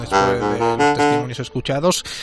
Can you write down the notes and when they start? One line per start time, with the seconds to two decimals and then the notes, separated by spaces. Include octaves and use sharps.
0.12 G2
0.41 G#2
0.60 A#2
0.79 D3
0.98 D3